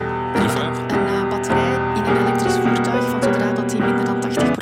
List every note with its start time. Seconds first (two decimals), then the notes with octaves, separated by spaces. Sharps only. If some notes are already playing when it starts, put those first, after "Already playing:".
Already playing: E2 B2 G3 A4
0.35 E2 B2 G3 A#4
0.92 E2 B2 G3
1.50 E2 B2 G3 C5
2.07 B2 G3 A#3 G#4
2.26 G4
2.46 F#4
2.65 B2 G3 A#3
2.94 B4
3.22 B2 G3 A#3 C#5
3.80 B2 G3 A#3
4.37 C#3 E3 G#3 B3 D5